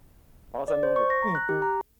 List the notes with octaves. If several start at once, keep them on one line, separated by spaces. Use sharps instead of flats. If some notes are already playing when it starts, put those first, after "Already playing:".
D5
C5
C#6
A#6
A#5
F#6
G4
A#5